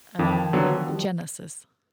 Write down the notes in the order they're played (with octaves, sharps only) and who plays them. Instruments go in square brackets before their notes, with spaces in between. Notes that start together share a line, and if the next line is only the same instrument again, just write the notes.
[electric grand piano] F2 [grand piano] D#3 F3
[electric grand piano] D3 F#3 B3
[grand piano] F3 G3